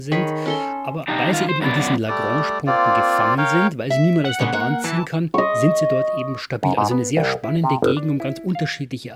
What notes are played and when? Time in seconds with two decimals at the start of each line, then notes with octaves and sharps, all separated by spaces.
0.12 D#3 G#4 C#5 B5
0.46 C#4 A4 C6
1.08 D4 D#4 G4
1.31 D#3 F4
1.49 C5
1.61 F#2 F#3 B3 F4 D5
1.79 F#2 B3 D5
2.08 G3 A3 D5
2.67 A#3 C4 F4 D5
3.38 A#4 C#5 F5 G5
3.90 E5
4.24 F#5
4.40 A#2 C#3 G#3
4.53 A#3
4.84 E3 A5
5.34 D#5 C#6
6.63 F#2
6.77 G#2
6.91 B3
7.17 C2
7.44 E4
7.64 C3
7.82 G1
7.97 D4
8.20 E4
8.55 F5